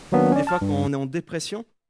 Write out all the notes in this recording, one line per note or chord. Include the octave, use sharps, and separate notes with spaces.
D#3 F#3 A#3 B3 D4
C#4 D5
A5 F6
G2